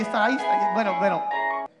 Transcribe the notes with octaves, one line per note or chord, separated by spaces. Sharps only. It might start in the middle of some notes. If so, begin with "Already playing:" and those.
Already playing: B3 E4 G#4
F#5
B3 E4 G#4 G#5
A#5
D#6
C#4 E4 G#4 C#6
D#6
C#4 E4 G#4 A#5
C#6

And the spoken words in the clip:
está, ahí está. Bueno, bueno,